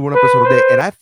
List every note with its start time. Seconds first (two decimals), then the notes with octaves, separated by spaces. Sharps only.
0.14 B4
0.45 C5